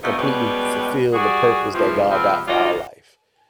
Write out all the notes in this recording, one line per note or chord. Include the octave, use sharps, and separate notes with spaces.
G2 B2 F3 A3 D#4
B2 G3 G#3 C#4 G4 B4
G3 F#4 G#4
G#2 C3 E3 F3
C3 F3 G#3 B3 C4
D3 G3 C#4 D#4 F4 F#4